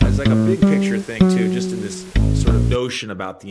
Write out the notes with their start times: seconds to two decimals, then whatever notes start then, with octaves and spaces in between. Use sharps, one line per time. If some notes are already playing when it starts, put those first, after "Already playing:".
0.01 G1
0.25 A2
0.62 G3
1.21 F#3
2.16 G#1
2.47 A#1